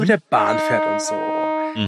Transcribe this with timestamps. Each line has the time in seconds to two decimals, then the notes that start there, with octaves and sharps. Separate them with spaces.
0.35 D#4
1.05 D#4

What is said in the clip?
mit der Bahn fährt und so. Mhm.